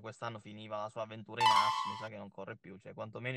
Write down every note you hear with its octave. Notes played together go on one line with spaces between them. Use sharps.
A5
B5
C#6
C6